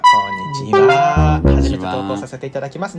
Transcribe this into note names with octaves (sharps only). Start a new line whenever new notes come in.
B5
G4
F5
D#2
C#2